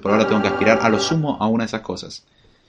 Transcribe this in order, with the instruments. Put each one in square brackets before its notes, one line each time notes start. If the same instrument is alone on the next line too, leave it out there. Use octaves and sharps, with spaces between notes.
[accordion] G2 B2 G3 C#4 G4 F6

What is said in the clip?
por ahora tengo que aspirar a lo sumo a una de esas cosas,